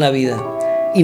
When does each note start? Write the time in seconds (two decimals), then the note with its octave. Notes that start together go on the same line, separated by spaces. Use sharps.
0.24 G#4
0.31 G4
0.38 C#5
0.45 E4